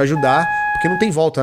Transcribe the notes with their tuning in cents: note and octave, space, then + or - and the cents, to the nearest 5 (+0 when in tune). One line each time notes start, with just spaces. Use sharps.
G#5 +10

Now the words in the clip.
ajudar, porque não tem volta,